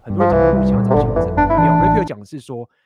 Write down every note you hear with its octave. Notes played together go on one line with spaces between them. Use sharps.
G2
F3
C2 E3
G3
A#2
C3
G1 D3
F2 E3
G1 D4
E4
E3 D4
A1